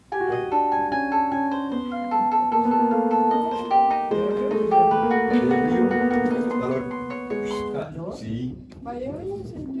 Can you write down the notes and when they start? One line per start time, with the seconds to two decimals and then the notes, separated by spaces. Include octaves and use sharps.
0.12 G4 G#5
0.20 F#4
0.28 G4
0.32 D#5
0.52 D4 A4
0.72 G#5
0.92 C#4 G#5
1.12 A4
1.31 C#4 G#5
1.51 C5
1.72 B3 C5
1.91 F5
2.11 A4
2.31 A4
2.51 A#3 A4
2.65 B3
2.71 A4
2.78 A#3
2.91 A3 F5
3.11 A4
3.31 A#3 D#5
3.51 C5
3.71 G4
3.90 D#4
4.11 G#3 C5
4.31 C5
4.51 A3 D#4
4.71 G4
4.91 A3 B4
5.02 A#3
5.11 A3 F#4
5.30 B3 D5
5.51 F#4
5.71 A#3 F#4
5.81 B3
5.91 A#3 F#4
6.01 B3
6.10 A#3 F#4
6.31 D#4
6.51 B3 C6
6.71 C#5
6.91 C6
7.10 C#5
7.30 G#3 C#5
7.51 C6